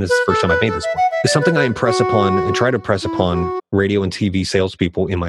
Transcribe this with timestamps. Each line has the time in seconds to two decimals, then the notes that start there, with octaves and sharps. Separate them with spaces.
0.09 B4
0.28 A4
0.47 B4
0.67 A4
0.82 E5
0.96 F#5
1.11 E5
1.25 D5
1.40 B4
1.55 B4
1.84 F#4
3.02 E4
3.31 F#4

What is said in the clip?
This is the first time I've made this point. Something I impress upon and try to press upon radio and TV salespeople in my